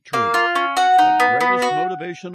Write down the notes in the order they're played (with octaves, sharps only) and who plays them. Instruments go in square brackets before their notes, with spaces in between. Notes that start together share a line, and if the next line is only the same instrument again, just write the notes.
[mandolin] A#3 F5
F4
C#4
F#4 F#5
D#4
B3
B3
F#4